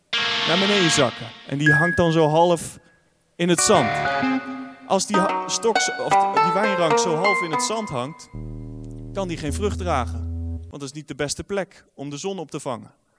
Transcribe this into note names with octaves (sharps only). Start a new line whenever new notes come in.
A3 A#3
G#6
F#4 D5
D2 F5
G#4 C#5 F5 F#6
C4
D#4
F#3
F#5
G3
A4
C5
A#3
C6
B3
D#1
E2